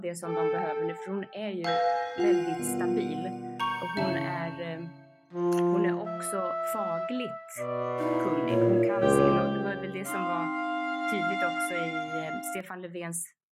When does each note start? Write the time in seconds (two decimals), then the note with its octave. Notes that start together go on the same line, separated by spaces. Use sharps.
0.25 A4 G5
1.64 B4 F5 G#5 E6 G6 A#6
2.18 F4 F#5
2.59 B2 D#3 G3
3.60 A#5 C#6 G6 C#7
3.97 C#3 E3 E5 A5
5.33 F3
6.06 E5
7.58 B2 D5
7.99 D#4 E4
8.49 A#2 C#5
9.02 C#2 C4 G4
10.06 C4 D#4 F5 G5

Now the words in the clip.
det som de behöver nu. För hon är ju väldigt stabil. Och hon är, eh, hon är också fagligt kunnig. Hon kan sin. Och det var väl det som var tydligt också i eh, Stefan Löfvens